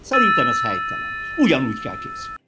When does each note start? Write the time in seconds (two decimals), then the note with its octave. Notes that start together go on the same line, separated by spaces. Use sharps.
0.13 E6 A6 D#7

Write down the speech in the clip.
Szerintem ez helytelen. Ugyanúgy kell készülni.